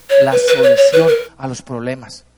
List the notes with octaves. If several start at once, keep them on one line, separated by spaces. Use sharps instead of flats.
C#5
B4
B4
C#5
C#5
B4
A#4